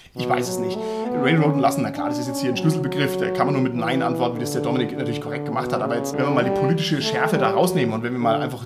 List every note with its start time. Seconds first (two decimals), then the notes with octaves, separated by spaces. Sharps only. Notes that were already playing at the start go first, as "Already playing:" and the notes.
0.17 B2
0.46 F#3
0.75 A3
1.05 B3
1.36 C#4
1.95 D4
2.24 C#4
2.54 F#3
2.85 F#3
3.74 E3
4.33 D3
4.93 D3
5.22 D3
5.52 B2
5.82 C#3
6.12 D3
6.42 G3
7.01 A3
7.31 G3
7.60 F#3
8.20 D3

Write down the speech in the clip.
Ich weiß es nicht. Railroaden lassen, na klar, das ist jetzt hier ein Schlüsselbegriff, da kann man nur mit Nein antworten, wie das der Dominik natürlich korrekt gemacht hat. Aber jetzt, wenn wir mal die politische Schärfe da rausnehmen und wenn wir mal einfach